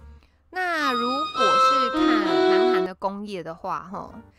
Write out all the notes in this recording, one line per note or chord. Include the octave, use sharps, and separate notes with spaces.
D#6
C5 E6
D#4 F4
E4 F#4